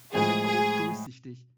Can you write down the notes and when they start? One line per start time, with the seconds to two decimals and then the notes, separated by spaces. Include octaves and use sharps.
0.15 A2 F3 G#3 G#4
0.48 G#4